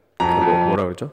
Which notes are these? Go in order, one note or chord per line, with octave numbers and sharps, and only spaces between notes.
F2 A#5
F2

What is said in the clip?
그거 뭐라 그러죠?